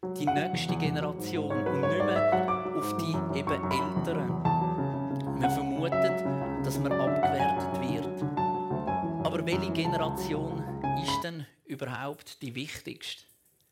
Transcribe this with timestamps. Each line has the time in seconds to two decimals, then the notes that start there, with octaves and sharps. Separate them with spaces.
0.03 F#3
0.20 D3
0.27 F#5
0.36 F#3
0.53 E2
0.69 E2
0.85 E2
1.01 F#3
1.18 G#2
1.34 G#2
1.50 G#2 C#5
1.66 F#3 B4
1.83 G#2 C#5
2.00 G#2 D5
2.16 G#2 E5
2.32 F#3 F#5
2.48 F#3 D6
2.65 F#3
2.81 G#2
2.98 E3
3.14 F#2
3.30 F#2
3.47 F#2 C#6
3.63 F#2
3.71 B5
3.79 F#2
3.96 E2
4.12 F#3
4.29 E2
4.45 E2 A5
4.61 F#3
4.78 C#3
4.94 C#3
5.10 C#3
5.26 C#2
5.43 C#3 F#5
5.59 C#3
5.76 C#3
5.92 F#3 E5
6.09 F#3
6.25 C#3
6.41 C#2
6.57 C#3
6.75 C#3
6.90 F#3 D5
7.07 D3 E5
7.23 F#2 F#5
7.40 F#2 G#5
7.56 F#2
7.72 F#2
7.88 D3
8.04 F#3
8.22 D3
8.37 F#3 A5
8.54 F#3
8.70 D2
8.87 F#2 G#5
9.03 E3
9.19 F#2
9.35 E3
9.52 F#2
9.69 E3
9.84 C#2 A5
10.01 C#2
10.18 F#3
10.34 C#2
10.50 C#2
10.67 C#2
10.83 C#3 G#5
11.08 B5